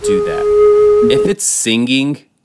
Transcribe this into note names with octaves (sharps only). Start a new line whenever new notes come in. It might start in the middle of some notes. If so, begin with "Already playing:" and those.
G#4